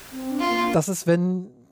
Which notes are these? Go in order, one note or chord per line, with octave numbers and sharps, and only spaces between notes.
C4
D4
F4
A#3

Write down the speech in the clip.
dass es, wenn